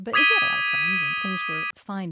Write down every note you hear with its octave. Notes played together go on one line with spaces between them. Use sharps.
D6 D#6 G#6 B6 D#7 G7